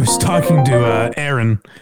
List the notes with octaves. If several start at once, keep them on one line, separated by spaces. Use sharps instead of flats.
F2 F3 A#3 A#5
D5
F2 F3 A#3 C5
G5
D5
F2 F3 A#3 A#4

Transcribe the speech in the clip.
was talking to uh aaron